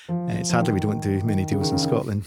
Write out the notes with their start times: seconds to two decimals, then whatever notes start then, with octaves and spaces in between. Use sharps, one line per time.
0.09 F3
0.49 F3
0.59 D#3
1.27 D#3
1.52 C#3
1.61 D#3
1.72 C#3
1.83 D#3